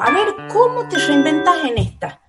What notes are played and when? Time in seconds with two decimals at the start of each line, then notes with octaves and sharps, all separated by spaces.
0.06 E4 G#4 C#5 D6 A6 D7
0.38 D3
0.95 F#3 E4 G4 G6